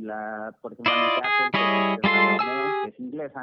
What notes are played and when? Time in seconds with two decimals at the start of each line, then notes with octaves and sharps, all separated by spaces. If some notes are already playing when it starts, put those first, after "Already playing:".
0.86 E4 F4 D5 D#5
1.24 G#4
1.54 G3 E4 G#4 C#5 D#5
2.04 G3 G#3 F4 A4 C6
2.39 G4 G#4 G#5 E6